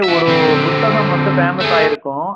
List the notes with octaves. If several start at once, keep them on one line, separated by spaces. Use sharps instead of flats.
F#4 E5
D3 C4
A3 G#4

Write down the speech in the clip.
ஒரு புத்தகம் வந்து ஃபேமஸ் ஆயிருக்கும்.